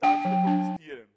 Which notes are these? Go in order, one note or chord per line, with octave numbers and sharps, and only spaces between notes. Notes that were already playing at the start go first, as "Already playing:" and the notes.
D4 G5
F#3
D4